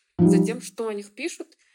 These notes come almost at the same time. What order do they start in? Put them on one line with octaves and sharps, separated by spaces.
F3 D#4 G3